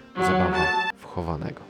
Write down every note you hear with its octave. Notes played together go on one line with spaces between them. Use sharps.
F#3
A5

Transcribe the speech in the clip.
Zabawa wchowanego.